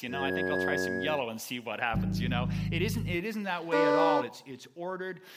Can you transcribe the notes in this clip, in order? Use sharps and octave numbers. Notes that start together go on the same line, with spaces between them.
F#2 G#6
G#1 D#3 F#3
D4 B4